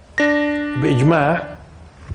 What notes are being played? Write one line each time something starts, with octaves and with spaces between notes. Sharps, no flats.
D4 A#6